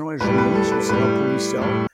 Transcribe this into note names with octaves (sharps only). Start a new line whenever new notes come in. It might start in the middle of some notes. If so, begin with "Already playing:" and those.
A2 G3 B4
B4
A4
B4
A2 G3 B4
A2 G3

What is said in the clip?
não é juiz, você não é policial,